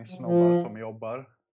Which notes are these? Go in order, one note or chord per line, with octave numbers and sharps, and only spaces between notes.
F#3
C3
F3